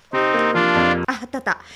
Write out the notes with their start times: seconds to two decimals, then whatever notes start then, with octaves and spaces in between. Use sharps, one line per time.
0.13 C3 C4 D#4
0.34 A#3
0.54 F3 D4 F4
0.75 F2